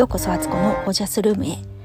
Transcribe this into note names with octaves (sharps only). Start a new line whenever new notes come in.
C3 D#3 D#4
D3 F3 C4